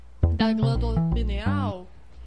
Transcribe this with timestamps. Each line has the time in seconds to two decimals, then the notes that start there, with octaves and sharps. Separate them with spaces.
0.23 E2
0.40 A3
0.62 C3
0.75 A#1
0.97 E3
1.12 A#1
1.46 G2